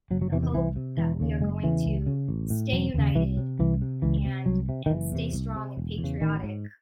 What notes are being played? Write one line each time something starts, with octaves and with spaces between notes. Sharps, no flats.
F#1 F#3
F#3
E2 C3 E3
D#3
C2 E3
C3
E1 E3
D#2 C#3
F#1 G#3
E2 C#3 E3
C#2
C#3
A1
A2
E1 F#3
D#2 C#3
C2 E3
C3
C2 E3
C3
C#2 E3
C3
C2 F#3
C3
D#3
F#1 E3
E2 C3
C2
C3
E1
E2
C#3
A1 D#3
G#2